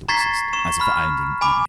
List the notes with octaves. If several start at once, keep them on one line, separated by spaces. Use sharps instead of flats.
A#5 C#6 G#6 A6 B6 C7
C#6 E7
B5 F6
G#5 B5 D6